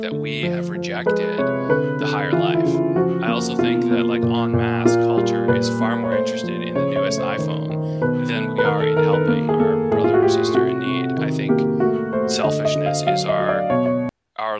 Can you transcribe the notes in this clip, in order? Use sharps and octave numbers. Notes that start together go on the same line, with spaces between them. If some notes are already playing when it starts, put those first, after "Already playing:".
Already playing: A3
D3
F3
F3
G#3 B4
C3 C#5
D3 B4
D3
E3 F4
E4
C#3
E4
F3 F#4
A#3
B2 F4
A#3
A#2
A#2
A#3 F4
G3 F4
A#2 B4
A#3
C#5
A3 C5
F3
C#3 C#5
C#5
A3
C5
D#3
D#3
B2 B4
A3
B4
D#3 A#4
A4
D#3 A#4
B4
A#3
G#4
A#3 A4
A2 G#4
F4
F#4
A3 G4
C3 F#4
C3
D#3
A#3 G4
A3 F#4
A3 C5
D3 D#5
D#5
D3
F5
F#3 F5
D#5
F#3
D5
B2 C#5
C#5